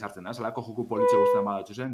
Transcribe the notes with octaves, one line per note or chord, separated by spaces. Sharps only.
B4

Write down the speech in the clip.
sartzen da, zelako joku politxe guztien badatxu zen,